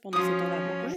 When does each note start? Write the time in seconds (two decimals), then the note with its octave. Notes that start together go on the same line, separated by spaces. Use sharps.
0.13 F3 C#4 F4 F#4 D#6